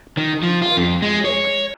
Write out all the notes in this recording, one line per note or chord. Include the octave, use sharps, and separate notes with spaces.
D#3
F3
F4
F2
G#3
C#5